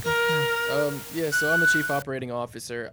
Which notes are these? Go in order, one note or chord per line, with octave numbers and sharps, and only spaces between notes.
A#4
F#6